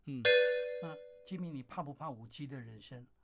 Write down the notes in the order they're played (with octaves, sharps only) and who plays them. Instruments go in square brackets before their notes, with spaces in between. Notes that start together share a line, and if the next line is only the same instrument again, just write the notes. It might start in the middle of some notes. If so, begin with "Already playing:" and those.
[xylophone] B4 D5 G6 A6 C7 D#7